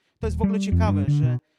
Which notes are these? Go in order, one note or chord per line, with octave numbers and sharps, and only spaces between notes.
D#1
G3
F2
G2
D3
B2